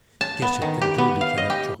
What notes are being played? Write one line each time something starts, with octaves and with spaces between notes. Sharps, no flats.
A5
B3
D#3
G4
B3
F5
D#5
G4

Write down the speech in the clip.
gerçekten cudu kerem çok